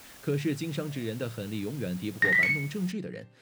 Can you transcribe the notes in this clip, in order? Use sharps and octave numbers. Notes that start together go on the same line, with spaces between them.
A#6
B6
C#7